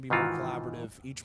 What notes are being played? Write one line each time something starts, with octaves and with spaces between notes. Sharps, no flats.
G#2 D#3 E3 F4 F#4